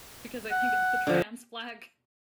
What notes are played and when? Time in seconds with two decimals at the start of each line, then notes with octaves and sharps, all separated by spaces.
0.51 F#5
1.07 D3 F3